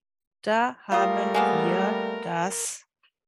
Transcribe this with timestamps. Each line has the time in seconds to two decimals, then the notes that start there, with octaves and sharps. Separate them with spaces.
0.92 G3 A3 F4 A#4 D#6
1.34 G#3 A#3 B3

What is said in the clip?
Da haben wir das